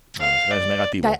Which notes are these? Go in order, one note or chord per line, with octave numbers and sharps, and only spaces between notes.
F5
D5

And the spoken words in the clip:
Nada más, es negativo.